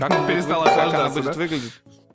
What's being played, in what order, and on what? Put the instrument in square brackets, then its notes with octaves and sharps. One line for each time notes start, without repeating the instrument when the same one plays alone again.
[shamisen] F#3 E4
A#4 C#5 G5